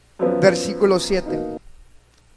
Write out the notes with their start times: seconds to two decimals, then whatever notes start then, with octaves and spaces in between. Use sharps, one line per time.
0.19 F#2 F3 B3
1.26 B2 A#3 D#4